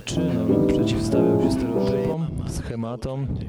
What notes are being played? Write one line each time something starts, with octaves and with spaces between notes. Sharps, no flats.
F2
D3 G3 B3 D#4
A2
F3 G#3 C#4
C2
B2 G3 B3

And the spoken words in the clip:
czynom przeciwstawiał się stereotypom, schematom